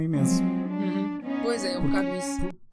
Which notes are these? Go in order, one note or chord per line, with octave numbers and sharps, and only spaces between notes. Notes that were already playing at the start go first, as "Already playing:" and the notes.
F3 F#3 G#3 C4
D4
B3 C#4 D#4
C#4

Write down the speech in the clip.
imenso. Uhum. Pois é, é um porque, bocado isso. Por,